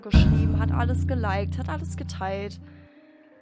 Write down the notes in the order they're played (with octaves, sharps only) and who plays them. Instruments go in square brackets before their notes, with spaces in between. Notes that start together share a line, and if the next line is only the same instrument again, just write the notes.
[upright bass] F2 D3